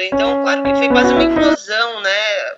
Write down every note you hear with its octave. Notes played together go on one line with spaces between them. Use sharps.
C#4
C#4
B3
F#4
E4
D#4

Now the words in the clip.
Então, claro que foi quase uma implosão, né?